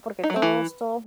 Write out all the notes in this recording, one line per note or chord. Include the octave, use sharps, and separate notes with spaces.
D#4
F#3
C4
E3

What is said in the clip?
porque todos, todos